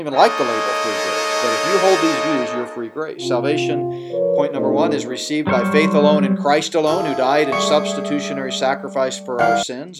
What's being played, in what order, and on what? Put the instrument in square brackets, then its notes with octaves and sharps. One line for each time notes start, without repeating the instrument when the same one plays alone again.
[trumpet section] G#3 A#3 D#4 A4 C#5 D#5
[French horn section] C3 F4
F3 A#4 B4 C#5
A#2 A3 D4 D#4 C5
[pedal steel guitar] F#3 G3 C5 C#6 F6
[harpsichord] E4 F4 A4 [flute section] G#4 E5
[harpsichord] G3 A3 [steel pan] C#6
[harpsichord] E3 G3 [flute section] E4 [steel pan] F5 F#5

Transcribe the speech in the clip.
even like the label free grace. But if you hold these views, you're free grace. Salvation, point number one, is received by faith alone in Christ alone, who died in substitutionary sacrifice for our sins